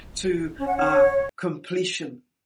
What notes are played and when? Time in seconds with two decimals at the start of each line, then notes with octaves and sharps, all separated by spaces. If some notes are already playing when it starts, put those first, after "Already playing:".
0.58 C#4
0.67 F#5
0.76 C#5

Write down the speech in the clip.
to uh, completion.